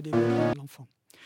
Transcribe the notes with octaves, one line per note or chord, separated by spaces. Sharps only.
A#2 B3
C#4
D#4